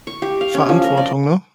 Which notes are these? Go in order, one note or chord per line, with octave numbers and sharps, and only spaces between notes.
C#6
G4
F5
C#4
F3
A#4
D5